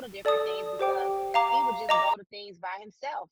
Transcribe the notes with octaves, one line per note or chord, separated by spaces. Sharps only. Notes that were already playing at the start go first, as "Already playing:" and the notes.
A4 D5 A5 D#6
G4 C5 G5 D6
F5 A#5 D6
D#5 A#5 D6